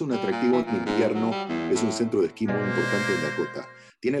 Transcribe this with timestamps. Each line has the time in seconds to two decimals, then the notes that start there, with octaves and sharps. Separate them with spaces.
0.12 G3
0.31 A#2
0.53 E3
0.66 A#2
0.86 G#2
1.14 F#3
1.31 G3
1.49 E2
1.75 A2
2.48 B2 G#3 A#3 C5 D5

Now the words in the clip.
un atractivo en invierno, es un centro de esquí muy importante en Dakota. Tiene